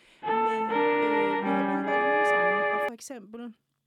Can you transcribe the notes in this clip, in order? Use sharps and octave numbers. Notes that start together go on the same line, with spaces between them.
A4
D4 A#4
G3 C#4
G#4 D5